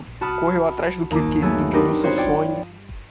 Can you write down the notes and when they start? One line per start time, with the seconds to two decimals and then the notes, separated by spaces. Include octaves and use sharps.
0.21 F#4 A5 B5 D#6 F6
1.11 D#2 A#5 D6
1.42 F#3 A3 B3 G#4
1.73 C4 D4 D#4 G4 A#4 B4
2.03 B3 C4 F4 F#4 C5 C#5
2.16 F4 C#5 D5 G5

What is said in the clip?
correu atrás do que, do, do seu sonho,